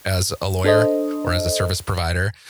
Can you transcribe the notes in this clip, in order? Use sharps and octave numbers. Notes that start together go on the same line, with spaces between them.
D4 A4 C5 D#5